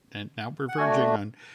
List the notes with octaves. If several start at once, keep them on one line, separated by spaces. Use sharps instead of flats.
F#5
A3 D4 F#4 G#5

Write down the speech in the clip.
And now we're verging on